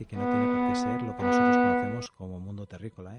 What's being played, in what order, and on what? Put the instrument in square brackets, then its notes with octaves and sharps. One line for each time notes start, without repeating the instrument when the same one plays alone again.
[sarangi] B3
B3